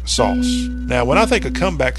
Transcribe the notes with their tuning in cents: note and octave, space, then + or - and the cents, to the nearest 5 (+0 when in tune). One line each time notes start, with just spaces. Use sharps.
B3 +10
B3 +45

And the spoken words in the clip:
sauce. Now, when I think of comeback